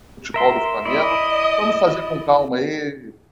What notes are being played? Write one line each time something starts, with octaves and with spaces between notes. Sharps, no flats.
A#4 E5 C6
E4 D5 D#5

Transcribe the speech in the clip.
futebol do Flamengo. Vamos fazer com calma aí.